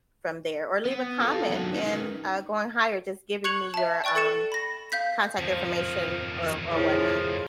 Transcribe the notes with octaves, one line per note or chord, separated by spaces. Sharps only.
B3
F4 A4
F#3 A#3 D4 D#4 F#4
C#4 D#4 G4 A#4 B4
C#6 F#6 G#6 C#7 F7 F#7
E5 A5
D5 G5 C#6 F#6 A6
A4 A6 C#7 E7
B5 A#6
F5 G6 B6
F2 D#3 F3
A2 F3 E4 G#4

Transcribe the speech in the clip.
from there, or leave a comment in uh, going higher, just giving me your um, contact information or or whatnot.